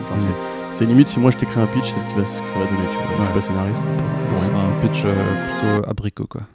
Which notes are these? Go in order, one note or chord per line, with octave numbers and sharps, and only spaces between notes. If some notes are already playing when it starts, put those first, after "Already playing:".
Already playing: F3 C4 D#4 G4 A#4
A#2 G#3 C4 F4 A#4
G#3 C4 D#4 A#4
C3 D#3 G3
C3 F3 A#3 F4 G#4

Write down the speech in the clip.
Enfin, hmm. c'est limite si moi je t'écris un pitch, c'est ce, qui va, ce que ça va donner. Tu vois. Je suis pas scénariste pour, pour rien. un pitch euh, plutôt abricot, quoi.